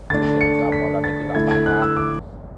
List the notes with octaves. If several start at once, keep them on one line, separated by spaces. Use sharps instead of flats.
D3 A3 D4 A6
C#7
B6
A6
D3 A3 E4 G#6
G#6
F#6
E6
D6